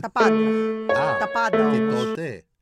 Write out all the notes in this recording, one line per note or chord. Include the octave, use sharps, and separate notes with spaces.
A3
C#5
A3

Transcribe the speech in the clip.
Τα πάντα. Α, τα πάντα Και όμως. τότε;